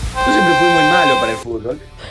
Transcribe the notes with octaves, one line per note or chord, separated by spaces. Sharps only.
C5 G5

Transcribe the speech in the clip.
Yo siempre fui muy malo para el fútbol.